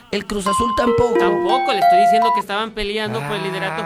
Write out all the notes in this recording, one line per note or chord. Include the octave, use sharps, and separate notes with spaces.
C6
A#4
F4
G5
F5
B5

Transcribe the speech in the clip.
El Cruz Azul tampoco. Tampoco, le estoy diciendo que estaban peleando por el liderato.